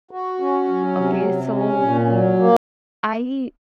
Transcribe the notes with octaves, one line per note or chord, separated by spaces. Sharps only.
F#4
C#4
F#3
C3
C3
C#4
A#2
F#3
A#3